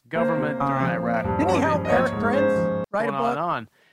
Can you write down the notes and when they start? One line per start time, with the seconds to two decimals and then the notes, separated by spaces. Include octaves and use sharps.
0.15 A#3 C5
0.36 C3
0.58 C#4
0.80 F3
1.02 A#3
1.24 G2
1.46 C#4
1.68 F3
1.85 D#5
1.89 A#3 C#5
2.12 G#2
2.33 C#4 C5
2.56 F3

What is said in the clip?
government during Um, Iraq Didn't War. he help Erik Prince write a going on and on.